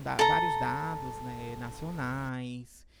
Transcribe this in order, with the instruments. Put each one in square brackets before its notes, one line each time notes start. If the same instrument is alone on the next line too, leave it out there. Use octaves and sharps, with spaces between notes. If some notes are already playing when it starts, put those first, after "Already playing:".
[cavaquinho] A4 A#5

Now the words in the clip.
da, vários dados né, nacionais